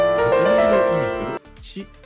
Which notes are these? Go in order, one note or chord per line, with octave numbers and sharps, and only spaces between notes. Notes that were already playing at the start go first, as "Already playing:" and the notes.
Already playing: A2 F3 D5
A#4
C5
D5
E5
C5